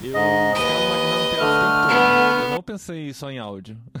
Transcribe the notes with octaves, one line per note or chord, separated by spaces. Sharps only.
G#2 D#5
D#2 B4 D#5
D3 A3 F6
B3